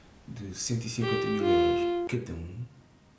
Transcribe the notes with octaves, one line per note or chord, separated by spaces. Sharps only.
G4
F4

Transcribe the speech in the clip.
de 150 mil euros cada um,